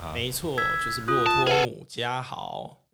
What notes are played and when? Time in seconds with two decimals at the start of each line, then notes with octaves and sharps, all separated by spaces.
0.58 E6 G#6 B6
1.08 F4 D#6 F#6
1.26 A5
1.47 G#4 A4 B4 F#5 A5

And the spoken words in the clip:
哈，没错，就是骆驼姆加豪。